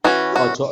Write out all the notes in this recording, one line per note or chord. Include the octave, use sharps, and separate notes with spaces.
E3 C#4 F#4
F#4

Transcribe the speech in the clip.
Ojo